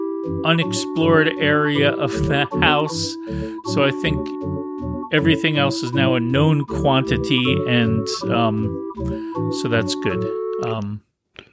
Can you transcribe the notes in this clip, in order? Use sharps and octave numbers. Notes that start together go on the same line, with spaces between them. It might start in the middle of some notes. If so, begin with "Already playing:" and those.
Already playing: E4 G4
F#2 E3
A2 F#3 D4 F#4
G2 D3 F#3
G2 F#3
A2 E3 E4 G4
D2 D3 F#3
E2 D3 F#3 D4 F#4
G2 E3 E4
D2 D3 F#3
A2 F#3 D4 F#4
D2 C3 F#3
F#2 D3 F#3
E2 B2 F#3
F#2 D3 F#3 E4
A2 F#3
A2 F#3 E4
F#2 E3
D2 D3 F#3 E4 G4
D2 C3 E3
G2 D3 F#3 F#4 A4
F#2 D3 F#3
A2 F#3 E4 G4
F#2 E3
D2 C3 F#3 E4
A2 E3 D4 F#4
G2 F#3
A2 F#3 F#4 A4